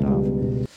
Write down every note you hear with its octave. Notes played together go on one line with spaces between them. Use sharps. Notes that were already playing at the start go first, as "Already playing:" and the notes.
Already playing: C#2 B2
G3
B3
B2